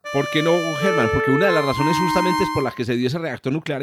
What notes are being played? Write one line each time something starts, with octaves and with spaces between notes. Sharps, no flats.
D5
A4
C6
D#4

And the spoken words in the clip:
¿Por qué no, Germán? Porque una de las razones justamente es por las que se dio ese reactor nuclear